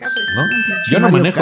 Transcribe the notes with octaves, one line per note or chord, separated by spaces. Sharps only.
G6
G7
A6
G6
E7